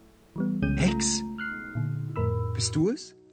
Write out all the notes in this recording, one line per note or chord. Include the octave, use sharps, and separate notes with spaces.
E3 G3 B3
C2 C#3 G#3 C#4 G6 D#7
A3 F4 A#5
F6 F#6 C7
A#2 D3
F2 A2 A#4 B5 E6